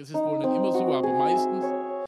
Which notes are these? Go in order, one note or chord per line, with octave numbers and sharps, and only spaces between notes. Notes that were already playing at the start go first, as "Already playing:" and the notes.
D#4
C4
F#4
G#4
E5
C#5